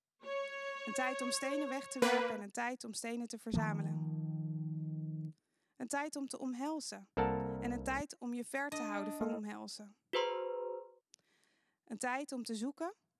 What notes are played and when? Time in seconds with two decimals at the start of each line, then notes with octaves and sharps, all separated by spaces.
0.25 C#5
2.02 A#3 B4
3.53 D#3 F3 A#3
7.17 C2 A#3 A4 A#4 F#5 A5
8.72 D4 D#5
9.21 A#3 A4 D#5
10.13 F#4 G#4 B4 C5 A#5 C6